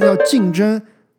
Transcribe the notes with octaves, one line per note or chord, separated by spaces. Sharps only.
A4 C#5 D#5
C5 D5
D#4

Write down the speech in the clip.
要竞争